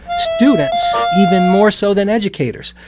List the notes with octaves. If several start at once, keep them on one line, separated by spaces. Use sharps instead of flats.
F5
E5
F5
F5
A#4 D5 F5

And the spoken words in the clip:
Students, even more so than educators.